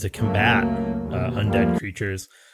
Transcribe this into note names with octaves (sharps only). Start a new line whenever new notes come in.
C#2 F#2 F#3 A3 A#3
D#2 B2
F3 G3 A3 A#3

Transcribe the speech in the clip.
to combat uh, undead creatures.